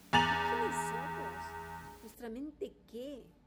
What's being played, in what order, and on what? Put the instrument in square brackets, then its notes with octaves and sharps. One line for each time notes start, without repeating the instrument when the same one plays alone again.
[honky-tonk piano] E2 G#5 A#5 A6 F7 F#7